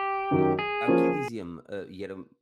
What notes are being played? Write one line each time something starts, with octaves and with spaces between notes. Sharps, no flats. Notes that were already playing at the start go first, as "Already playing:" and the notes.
Already playing: G4
F#2 D#3 F#3
G#4
F3 A#3 C#4